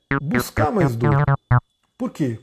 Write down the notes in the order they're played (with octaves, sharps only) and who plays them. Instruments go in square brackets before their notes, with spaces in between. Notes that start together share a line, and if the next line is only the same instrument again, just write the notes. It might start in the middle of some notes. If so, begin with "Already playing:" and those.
[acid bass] C#3
B2
A2
C#3
D3
C#3
D3
C#3
B2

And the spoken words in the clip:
buscar mais dor. Por quê?